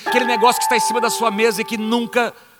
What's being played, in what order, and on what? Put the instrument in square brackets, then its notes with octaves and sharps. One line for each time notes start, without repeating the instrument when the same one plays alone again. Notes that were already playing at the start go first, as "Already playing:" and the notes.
[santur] G4 G#5 A5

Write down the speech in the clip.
Aquele negócio que está em cima da sua mesa e que nunca